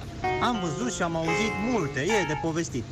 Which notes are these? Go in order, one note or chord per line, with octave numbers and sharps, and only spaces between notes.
D#4 F#4
F3
D3 F#4 G#4 C5
A4 A#4 G#5 A5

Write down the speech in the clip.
Am văzut și am auzit multe, e de povestit.